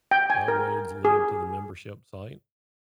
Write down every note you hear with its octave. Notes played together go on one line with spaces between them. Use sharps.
G5
G#5
A#4
G#4